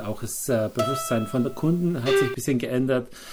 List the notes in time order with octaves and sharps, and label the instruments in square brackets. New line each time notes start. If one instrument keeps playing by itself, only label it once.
[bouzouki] E5
[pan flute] G4